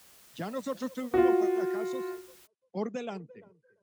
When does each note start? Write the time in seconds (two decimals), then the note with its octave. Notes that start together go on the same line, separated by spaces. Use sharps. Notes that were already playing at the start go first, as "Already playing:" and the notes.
1.14 F4 F#4